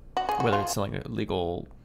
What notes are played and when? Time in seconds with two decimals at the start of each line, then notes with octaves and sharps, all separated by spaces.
0.17 F#4
0.29 G#4
0.40 F#4
0.53 F4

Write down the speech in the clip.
whether it's selling illegal